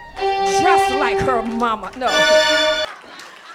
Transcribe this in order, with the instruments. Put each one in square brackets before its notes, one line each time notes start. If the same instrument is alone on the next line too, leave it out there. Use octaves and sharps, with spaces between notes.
[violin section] G4
D#4 D6 F#6 A6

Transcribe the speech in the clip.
Just like her mama. No.